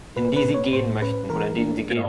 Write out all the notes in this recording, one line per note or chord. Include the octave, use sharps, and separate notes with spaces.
A#2 B4
B4
A#2
C#5
A2 C5
C#4 B4
E3 A#4
D4